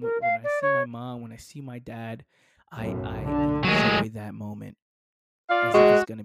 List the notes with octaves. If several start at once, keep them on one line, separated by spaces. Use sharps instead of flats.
A#4
F5
D5
C#5
B1 F#2 A2
D3
D#2 D#3 F#3 G#3 A3
F4 D5 F5
G#3 F#4